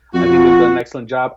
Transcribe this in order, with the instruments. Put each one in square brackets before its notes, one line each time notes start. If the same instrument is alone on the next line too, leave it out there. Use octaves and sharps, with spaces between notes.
[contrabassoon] F2 [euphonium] F4 [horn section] F#4